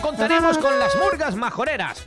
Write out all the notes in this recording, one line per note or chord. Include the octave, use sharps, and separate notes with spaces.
A3
E4
E4
D#4
C#5